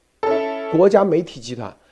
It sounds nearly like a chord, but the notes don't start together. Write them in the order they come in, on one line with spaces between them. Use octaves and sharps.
A4 C#4 E4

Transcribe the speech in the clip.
国家媒体集团，